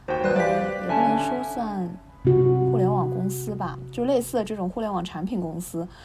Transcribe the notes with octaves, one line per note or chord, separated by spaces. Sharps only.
D#2 F#4 C5 G5
G3 B4 C5 F#6
G4 D5 F5 B6
D3 C#4 E5 G#5 A5
C3 F#4